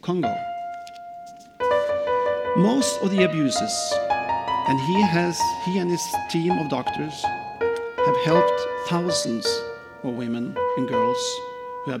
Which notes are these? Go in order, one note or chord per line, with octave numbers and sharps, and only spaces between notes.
F5
B4
D5
D5
B4
D5
B4
D5
D#5
F5
D5
G#5
A#5
B5
A#5
A#5
G#5
A#5
G#5
G#5
G#5
G#5
A#4
B4
B4
D5
D5
A#4
B4
B4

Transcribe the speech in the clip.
Congo. Most of the abuses and he, has, he and his team of doctors have helped thousands of women and girls who have